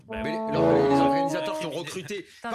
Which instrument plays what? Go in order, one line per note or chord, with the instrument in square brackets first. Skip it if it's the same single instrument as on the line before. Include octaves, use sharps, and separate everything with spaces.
[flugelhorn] A3
[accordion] E2 C#3 E3
[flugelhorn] C#4
D#4